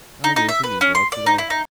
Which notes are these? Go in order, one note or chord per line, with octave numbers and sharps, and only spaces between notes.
D#4
D#4
E5
B4
C#4
C6
D5
D#4
E4
D#4